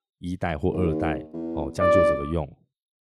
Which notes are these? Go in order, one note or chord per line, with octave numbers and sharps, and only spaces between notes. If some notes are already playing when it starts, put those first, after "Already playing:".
D#2
E2
E1 D5